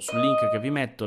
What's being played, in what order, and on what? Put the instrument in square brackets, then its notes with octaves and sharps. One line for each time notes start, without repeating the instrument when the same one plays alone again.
[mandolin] D#5